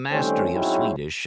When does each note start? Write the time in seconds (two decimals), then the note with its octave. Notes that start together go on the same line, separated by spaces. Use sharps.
0.10 D#3 G3 A3 C4 C#4
0.53 G#2 F#3 G#3 C4 C#4 E4